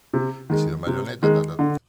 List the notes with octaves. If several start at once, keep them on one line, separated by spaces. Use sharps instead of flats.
C3
D#3 G#3
C3
D#3 G#3
D3